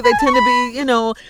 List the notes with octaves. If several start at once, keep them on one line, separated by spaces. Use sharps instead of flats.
B5
G#5
A5
C#6
B5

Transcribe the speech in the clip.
They tend to be, you know, a